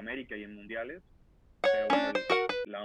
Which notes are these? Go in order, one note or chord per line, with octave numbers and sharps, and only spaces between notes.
C#5 F#5
C#4 D4
C5
F#4 A#4 F#5
B4